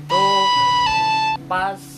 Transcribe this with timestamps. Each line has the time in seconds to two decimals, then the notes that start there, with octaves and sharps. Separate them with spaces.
0.11 B5
0.87 A5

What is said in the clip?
itu pas